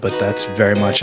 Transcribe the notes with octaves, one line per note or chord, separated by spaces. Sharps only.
D#4 F#4 B4
G#4
C3 D#5